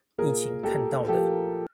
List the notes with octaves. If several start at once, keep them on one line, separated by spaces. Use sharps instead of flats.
A#2 G#4 A#4
A3 G4 A4
F3 G4 A4